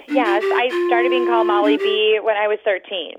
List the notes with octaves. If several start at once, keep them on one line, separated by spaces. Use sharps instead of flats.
D4
F4
G4
F4
D4
G4